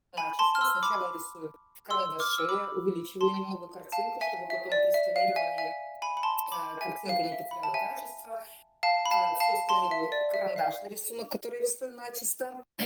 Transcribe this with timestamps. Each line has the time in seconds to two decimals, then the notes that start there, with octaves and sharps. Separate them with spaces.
0.17 G#5 B5
0.39 A5 C6
0.55 F6
0.61 C6 E6
0.83 B5 D6
1.90 C6 E6
2.20 D6 F6
2.38 E6
2.49 B5 D6
3.21 A5 C6
3.92 F5 A5
4.21 E5 G#5
4.50 E5
4.72 D5
4.94 E5
5.16 F5
5.36 E5 G#5
5.58 E5 G#5
6.02 G#5 B5
6.17 B5
6.23 A5 C6
6.52 B5 D6
6.81 E5 G#5
7.09 F5
7.32 E5
7.51 B5
7.63 A5
7.74 E5 G#5
8.83 F5 A5
9.06 B5
9.11 F5 A5
9.40 F5 A5
9.69 A5 C6
9.91 E5
10.12 D5
10.34 E5
10.56 F5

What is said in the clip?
начисто. Сначала рисую в карандаше, увеличиваю немного картинку, чтобы потом при сканировании э, картинка не потеряла качество. Э, все сканирую карандашный рисунок, который рисую начисто,